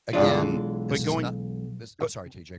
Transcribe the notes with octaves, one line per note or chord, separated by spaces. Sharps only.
B1 E3 G#3 D4 F4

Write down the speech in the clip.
Again, Um, but this is going not- this, I'm sorry, TJ.